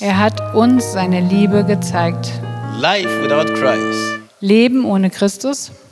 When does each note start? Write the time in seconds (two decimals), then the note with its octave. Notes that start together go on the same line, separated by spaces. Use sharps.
0.13 G#2
0.37 D#5
0.60 F#4
0.77 A#4
1.01 F3
1.33 F4
1.51 B2
1.93 A#2
2.43 G#4
2.63 C#4
3.04 A2 D5